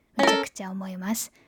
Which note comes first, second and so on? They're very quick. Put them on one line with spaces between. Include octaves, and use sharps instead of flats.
C#4 A#4 A4